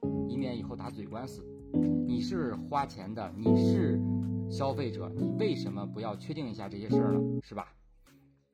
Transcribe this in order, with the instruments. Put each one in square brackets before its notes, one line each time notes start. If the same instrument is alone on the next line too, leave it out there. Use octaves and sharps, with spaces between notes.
[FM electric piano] F#2 D3 G#3 C#4 G#4
F#2 E3 B3 D4
G#2 F#3 B3 E4 A4
B2 F#3 C#4 E4
B2 A3 C#4 G#4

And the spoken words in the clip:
以免以后打嘴官司。你是花钱的，你是消费者，你为什么不要确定一下这些事儿呢？是吧？